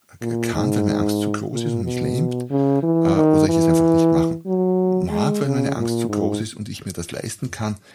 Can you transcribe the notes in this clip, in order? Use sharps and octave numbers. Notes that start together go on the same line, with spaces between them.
A#2
G#2
A#2
B2
C#3
E3
D#3
E3
F#3
G#3
C#3
A#2
G#2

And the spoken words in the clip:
kann, weil meine Angst zu groß ist und mich lähmt, äh, oder ich es einfach nicht machen mag, weil meine Angst zu groß ist und ich mir das leisten kann,